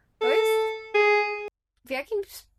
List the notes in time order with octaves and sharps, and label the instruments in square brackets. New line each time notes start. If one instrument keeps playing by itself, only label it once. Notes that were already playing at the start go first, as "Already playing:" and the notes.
[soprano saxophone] A4
G#4